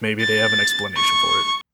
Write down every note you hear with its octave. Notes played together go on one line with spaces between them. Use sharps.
A6
C#6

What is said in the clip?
Maybe they have an explanation for it.